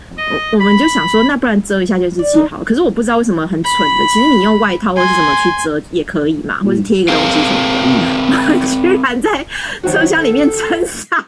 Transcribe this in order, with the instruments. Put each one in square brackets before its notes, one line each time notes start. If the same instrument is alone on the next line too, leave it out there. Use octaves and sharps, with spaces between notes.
[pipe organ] D#5
B5
[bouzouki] D5
[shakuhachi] D#4
[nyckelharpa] B5
G#5 C6
[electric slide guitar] C4 G#4 A#4 F5
[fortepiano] D#3 C4 F#4 [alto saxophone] F#3
[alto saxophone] A4